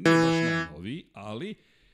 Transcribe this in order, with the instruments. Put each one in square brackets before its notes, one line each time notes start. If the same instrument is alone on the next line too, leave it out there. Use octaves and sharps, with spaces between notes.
[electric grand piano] E3